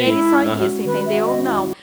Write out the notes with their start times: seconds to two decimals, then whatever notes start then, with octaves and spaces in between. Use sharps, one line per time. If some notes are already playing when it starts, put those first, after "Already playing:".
0.06 G#3 E4
0.33 C#4
0.59 F#4
0.86 D#3 B4
1.06 E5
1.13 F#4
1.26 D#5
1.39 C#4
1.46 E4